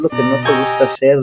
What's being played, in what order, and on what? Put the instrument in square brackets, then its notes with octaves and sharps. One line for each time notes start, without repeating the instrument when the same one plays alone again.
[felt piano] B2 [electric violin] D5 A#5
[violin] G4 [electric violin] D#5 A#5 [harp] G#5 C#6 [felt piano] E6 G6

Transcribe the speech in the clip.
lo que no te gusta hacer